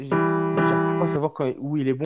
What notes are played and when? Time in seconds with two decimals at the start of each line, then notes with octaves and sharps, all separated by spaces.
0.11 E3 G3
0.57 E3 G3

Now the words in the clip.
J'arrive pas à savoir où il est bon.